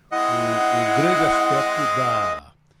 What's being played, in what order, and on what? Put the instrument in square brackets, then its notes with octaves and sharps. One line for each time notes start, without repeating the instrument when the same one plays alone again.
[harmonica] G#3 C4 [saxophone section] E4 F#5 [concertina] D#5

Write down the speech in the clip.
um, um grande aspecto da